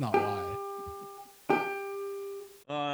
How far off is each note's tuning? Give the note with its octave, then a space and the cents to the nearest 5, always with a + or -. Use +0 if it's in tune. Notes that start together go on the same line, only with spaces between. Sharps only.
G4 +25
G4 +20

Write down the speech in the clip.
not why. Oh